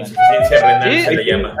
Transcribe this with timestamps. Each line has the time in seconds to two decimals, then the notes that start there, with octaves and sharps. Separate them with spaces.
0.17 F#5
0.28 D#5
0.39 E5
0.51 D5
0.62 G5